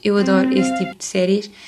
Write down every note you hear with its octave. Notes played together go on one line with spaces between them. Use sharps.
C4
F5